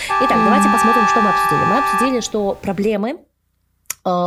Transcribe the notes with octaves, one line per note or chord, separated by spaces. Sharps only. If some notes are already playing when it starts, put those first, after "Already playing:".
G4 G#5 A5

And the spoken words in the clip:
Итак, mm-hmm. давайте посмотрим, что мы обсудили. Мы обсудили, что проблемы